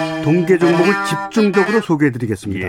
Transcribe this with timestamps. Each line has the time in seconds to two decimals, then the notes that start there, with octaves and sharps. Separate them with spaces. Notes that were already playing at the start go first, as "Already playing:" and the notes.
Already playing: D#3
0.61 C#3
0.73 D#3
0.83 G3
1.37 C#4
1.54 G3
1.66 G#3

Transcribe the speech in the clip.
동계 종목을 집중적으로 소개해 드리겠습니다.